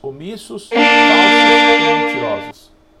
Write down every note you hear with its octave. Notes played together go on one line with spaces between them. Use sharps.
A#3 D4